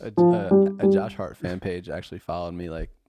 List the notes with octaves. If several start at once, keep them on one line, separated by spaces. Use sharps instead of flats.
F3
G3
G3